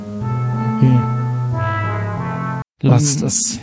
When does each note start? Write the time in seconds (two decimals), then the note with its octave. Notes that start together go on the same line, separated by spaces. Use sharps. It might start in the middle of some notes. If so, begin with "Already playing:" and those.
Already playing: G#2 G#3
0.21 B2 A4
0.53 A3 A4
0.86 B2 A4
1.19 B3
1.52 G#2 E4
1.84 F3 G#3
2.16 C3 A3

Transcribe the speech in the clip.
irgendwie Lasst es.